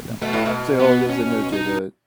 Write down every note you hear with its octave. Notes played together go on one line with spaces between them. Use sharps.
B2 A3
A2
B2
B3
C#4
D#4